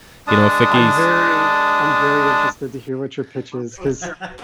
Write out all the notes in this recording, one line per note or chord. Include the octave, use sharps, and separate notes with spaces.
G#3 D4 A5 D#6